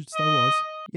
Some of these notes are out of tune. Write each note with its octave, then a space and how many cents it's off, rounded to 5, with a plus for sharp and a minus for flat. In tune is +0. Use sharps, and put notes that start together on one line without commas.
D#5 +0